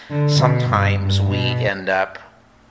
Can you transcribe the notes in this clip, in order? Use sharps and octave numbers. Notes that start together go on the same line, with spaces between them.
D3
B2
G2
G2
B2